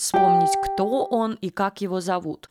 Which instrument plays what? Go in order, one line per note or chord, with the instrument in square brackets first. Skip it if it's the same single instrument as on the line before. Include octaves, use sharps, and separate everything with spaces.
[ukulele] G4 G5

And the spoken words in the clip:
вспомнить, кто он и как его зовут.